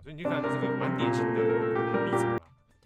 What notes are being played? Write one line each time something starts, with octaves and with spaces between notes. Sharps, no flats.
C3 D4
C3 A#4
G3 A#4
C3
A#2
A3
A3 A4
A#4
A3
A4
A#2 G4
G3 A#4
A#2 G4